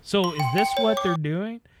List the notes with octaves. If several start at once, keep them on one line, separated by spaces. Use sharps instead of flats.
C6
G5
G5
C#5
D6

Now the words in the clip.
So is this what they're doing?